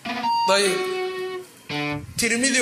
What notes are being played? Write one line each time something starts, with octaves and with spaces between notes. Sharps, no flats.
A#3 B3
A#5
F#4
D3